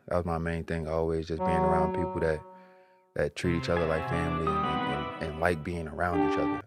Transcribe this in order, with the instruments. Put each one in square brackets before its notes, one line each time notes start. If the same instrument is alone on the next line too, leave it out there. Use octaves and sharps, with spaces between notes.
[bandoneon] F#3
[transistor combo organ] C3
[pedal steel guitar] F#4 E5 G#5
[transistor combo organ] D4
[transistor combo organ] G3 [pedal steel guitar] D#6
[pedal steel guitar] D#3 C4 [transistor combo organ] B3 F#5
[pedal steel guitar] D5 E5 B5
[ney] D4 [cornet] G4